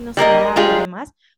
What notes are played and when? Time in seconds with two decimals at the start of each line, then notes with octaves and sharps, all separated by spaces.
0.17 G3 A#3 A#4 D#5
0.56 G3 G#3 F4 G#4